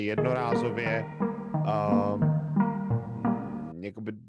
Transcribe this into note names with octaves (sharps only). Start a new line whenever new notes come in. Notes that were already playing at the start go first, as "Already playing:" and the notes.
D#3 G#4
G3 A#3 A#4
D#3 A#4
G3 A#3
D#3
G3 A#3
D#3
G3 A#3
A#2
G3 A#3